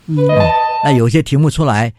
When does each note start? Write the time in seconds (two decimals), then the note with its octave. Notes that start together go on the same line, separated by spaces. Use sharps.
0.18 B4
0.29 D#5
0.40 A5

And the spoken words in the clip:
嗯。哦，那有一些题目出来